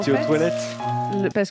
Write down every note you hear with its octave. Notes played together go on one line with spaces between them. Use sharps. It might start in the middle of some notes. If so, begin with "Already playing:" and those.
A#2 E5
D#5
E5
D#5
B2 G#5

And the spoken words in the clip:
étiez aux fait, toilettes le- parce